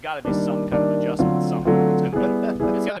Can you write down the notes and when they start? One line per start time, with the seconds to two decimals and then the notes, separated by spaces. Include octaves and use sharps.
0.25 D#3 G3 A#3 D4
0.72 D#3 G3 A#3 D4
1.19 D3 F#3 A3 C4 F4
1.65 D3 F#3 A3 C4 F4
2.13 G3 B3 E4 G#4
2.60 G3 B3 E4 G#4